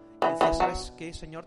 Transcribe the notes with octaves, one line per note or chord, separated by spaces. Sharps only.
E3
E3
F#3